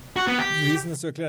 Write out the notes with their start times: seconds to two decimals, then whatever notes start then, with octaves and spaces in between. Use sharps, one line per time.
0.16 F#4
0.27 B3
0.38 G4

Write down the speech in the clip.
ja. Wie ist denn das zu erklären?